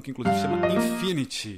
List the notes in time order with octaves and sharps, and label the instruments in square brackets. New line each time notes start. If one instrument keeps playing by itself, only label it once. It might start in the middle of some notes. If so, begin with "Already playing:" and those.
[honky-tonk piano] G2 [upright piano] F5
[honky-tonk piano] F3
[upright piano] D#5
[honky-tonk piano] A#3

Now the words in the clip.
que inclusive chama Infinity.